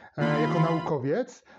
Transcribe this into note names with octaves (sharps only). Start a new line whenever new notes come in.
D#2 D#3 A#3 F4 B5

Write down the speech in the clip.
e, jako naukowiec,